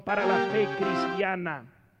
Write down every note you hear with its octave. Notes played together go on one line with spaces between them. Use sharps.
G#4
G3 A#3
G4
C#3
F3 C4 E4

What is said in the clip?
para la fe cristiana.